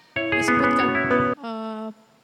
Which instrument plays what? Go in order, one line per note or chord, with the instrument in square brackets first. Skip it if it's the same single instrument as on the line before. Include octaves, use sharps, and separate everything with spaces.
[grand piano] E4 [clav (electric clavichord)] C#5
[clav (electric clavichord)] G#4
B3
[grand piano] C#4
[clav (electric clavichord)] B3
[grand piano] F#4 [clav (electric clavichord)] C#5
[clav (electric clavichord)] E4
[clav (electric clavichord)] B3 [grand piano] B4